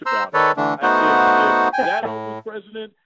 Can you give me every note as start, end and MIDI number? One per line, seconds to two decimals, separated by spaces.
0.06 0.24 72
0.06 0.24 82
0.06 0.24 84
0.06 0.24 88
0.34 0.52 51
0.34 0.52 69
0.34 0.52 71
0.34 0.52 73
0.34 0.52 74
0.57 0.74 50
0.57 0.74 52
0.57 0.74 57
0.57 0.74 62
0.83 1.69 57
0.83 1.69 59
0.83 1.69 63
0.83 1.69 66
0.83 1.69 72
0.83 1.69 78
1.73 1.99 79
1.73 1.99 80
2.04 2.39 45